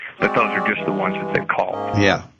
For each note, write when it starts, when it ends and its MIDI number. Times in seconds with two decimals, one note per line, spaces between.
0.20 0.69 56
0.20 0.69 60
0.20 0.69 66
0.20 0.69 67
0.20 0.69 74
0.75 1.42 43
0.75 1.42 52
0.75 1.42 56
1.71 2.15 44
1.71 2.15 58
1.71 2.15 61
1.71 2.15 75